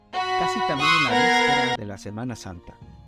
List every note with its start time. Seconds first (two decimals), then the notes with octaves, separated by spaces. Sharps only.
0.13 F#4 B5
0.80 C6 C#6 D#6 E6 F#6
1.09 B3 A#4 F#5 G#6 A#6 C7